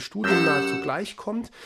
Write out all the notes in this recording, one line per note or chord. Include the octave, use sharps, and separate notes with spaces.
F#2 G4 F#5 E6 G6